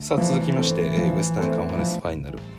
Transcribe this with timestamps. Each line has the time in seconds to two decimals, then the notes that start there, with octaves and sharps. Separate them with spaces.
0.18 E3 F3
0.57 A3 C4
0.97 F3
1.38 A3 C4
1.78 F3